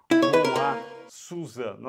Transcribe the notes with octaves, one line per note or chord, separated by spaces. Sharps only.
E4
C#5
B4
A#4
A#3